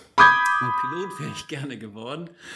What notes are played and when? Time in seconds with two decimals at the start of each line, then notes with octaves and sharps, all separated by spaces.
0.18 B5 D6 D#6 G6 G#6